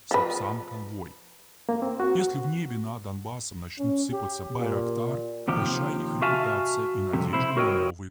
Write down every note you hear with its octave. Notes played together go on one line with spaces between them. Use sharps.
F3 B4
A#3
C4
F#4
C#4
G4
A#2
D#2 C3 F3 G4
F#4 E5 F5 G#5 A5
C2 F2 C3
E4 C5
F#4 A#4 C#5 D#5 G5